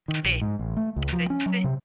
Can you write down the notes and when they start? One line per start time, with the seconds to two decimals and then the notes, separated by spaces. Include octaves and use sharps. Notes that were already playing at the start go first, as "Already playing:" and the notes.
0.08 D#3
0.24 A#1
0.42 G#2
0.59 A1
0.77 A3
0.96 C#2
1.13 F3
1.30 C#4
1.46 F#3
1.64 C3